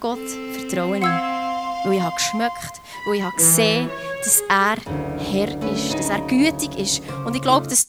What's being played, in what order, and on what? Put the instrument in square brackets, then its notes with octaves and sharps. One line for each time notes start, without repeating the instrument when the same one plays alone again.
[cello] C4 [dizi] A4
[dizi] F5 [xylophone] F#5 E6 G#6 [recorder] C6
[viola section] B5
E3
C#5
G#4
[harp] F#1 D2 [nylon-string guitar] C#3
[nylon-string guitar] A3 C#4 B4
C#3 D#4
[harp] C#3 C#4 D6 [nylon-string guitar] C5
[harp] A3 D#4 F4